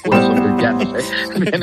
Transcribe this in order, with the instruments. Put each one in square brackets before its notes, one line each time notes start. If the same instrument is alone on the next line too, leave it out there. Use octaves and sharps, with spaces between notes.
[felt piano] A1 C5 E7 [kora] G3 G5 [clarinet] B3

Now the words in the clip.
curas son cristianos, ¿eh? en